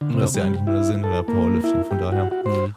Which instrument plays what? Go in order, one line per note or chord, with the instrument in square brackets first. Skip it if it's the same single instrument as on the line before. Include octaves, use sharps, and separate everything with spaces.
[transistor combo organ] D3
C3
G3
E4
A4
A#3
E4
G4
F#4
F#4
C5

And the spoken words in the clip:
Ja. Das ist ja eigentlich nur der Sinn der Powerlifting. Von daher. Mhm.